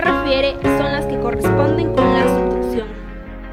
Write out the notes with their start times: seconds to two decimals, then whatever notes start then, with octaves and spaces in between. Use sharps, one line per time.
0.05 C#4 F4 C#5
0.64 C#3 G#3
1.44 A2 F#3
1.97 F#3 C4
2.20 F#3 B3 G5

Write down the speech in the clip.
refiere son las que corresponden con la subducción.